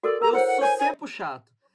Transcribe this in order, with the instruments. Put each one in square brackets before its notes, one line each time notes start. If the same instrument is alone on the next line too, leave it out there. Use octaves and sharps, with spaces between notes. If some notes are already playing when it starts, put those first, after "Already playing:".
[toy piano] F#4 A4 A#4 [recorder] D5
[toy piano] A#4 [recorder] A#5
[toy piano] E4 C5 C#5 [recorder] F#5
[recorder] F#5
[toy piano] C#5 [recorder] G#5
[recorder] G#5